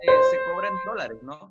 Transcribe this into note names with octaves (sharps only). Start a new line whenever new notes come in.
C5